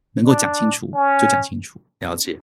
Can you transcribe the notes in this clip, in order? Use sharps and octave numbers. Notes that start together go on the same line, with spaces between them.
D4
C#4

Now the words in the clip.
能够讲清楚就讲清楚，了解。